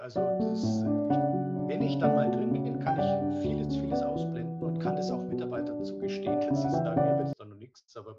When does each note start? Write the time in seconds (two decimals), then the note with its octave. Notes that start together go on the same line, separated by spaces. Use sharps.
0.16 F#3 D5 F#5
0.39 A3
0.63 A2
0.86 D4
1.10 C#3 D5 F#5
1.33 F#3
1.56 D4
1.80 C#3
2.03 A3 D5 F#5
2.27 B2
2.51 C#3
2.74 C#3
2.87 G5
2.98 G2 D5 F#5
3.21 D4
3.44 D2
3.69 C#4
3.91 B3 D5 F#5
4.15 E3
4.39 E3
4.62 E3
4.85 F#3 D5 F#5
5.08 B3
5.32 B2
5.55 D4
5.79 G3
6.02 G3
6.26 D4 D5 F#5
6.50 C#3
6.56 E5
6.64 F#5
6.72 E3 E5 G5
6.96 C#3 D5 F#5